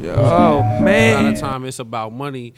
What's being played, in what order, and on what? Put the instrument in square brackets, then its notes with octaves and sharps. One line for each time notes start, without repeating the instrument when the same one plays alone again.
[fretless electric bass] A2 [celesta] D5
[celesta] D#5
[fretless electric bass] A3 D4
[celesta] F#5
[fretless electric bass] A2 [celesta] F#5
[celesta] D#5
[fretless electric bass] A3 D4 [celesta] D5
[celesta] D#5
[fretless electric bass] A2
A3 D4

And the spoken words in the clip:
you Yeah. know Oh, saying? And man. A lot of time it's about money.